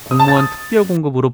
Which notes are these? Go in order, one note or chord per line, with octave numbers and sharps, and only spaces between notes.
D#6
A5
A6
D#6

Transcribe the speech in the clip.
공무원 특별 공급으로